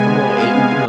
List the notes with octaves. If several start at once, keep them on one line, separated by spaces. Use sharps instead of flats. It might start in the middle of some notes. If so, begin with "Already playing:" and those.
Already playing: C3 G#3 B3 G#5
F5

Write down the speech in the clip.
como el último